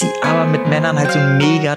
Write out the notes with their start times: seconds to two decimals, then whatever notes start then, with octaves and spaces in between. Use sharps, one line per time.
0.01 G#4 C5
0.24 A3 B3 G#5 B5
0.65 E3 A#3
1.05 F#3 F5 G5
1.40 F#4 A#4